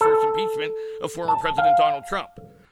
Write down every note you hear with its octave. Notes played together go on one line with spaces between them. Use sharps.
A4
A5
F5